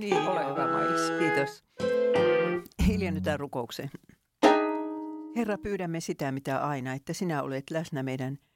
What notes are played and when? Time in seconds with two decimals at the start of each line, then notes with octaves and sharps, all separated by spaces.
0.12 G4 G#4
0.55 E3 E5
1.17 G#4
1.80 A3 C4 B4 C5
2.16 D#3 F3 G4
2.80 F#2
4.43 D4 D#4 G#4 E5 G5 A#5